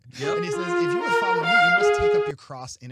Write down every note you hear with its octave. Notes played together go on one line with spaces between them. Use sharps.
G#4
F4
A#4
F5
G#4